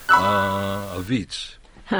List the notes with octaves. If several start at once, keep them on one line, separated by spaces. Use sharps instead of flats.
B5 C#6 E6 F#6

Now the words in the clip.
a, a Witz.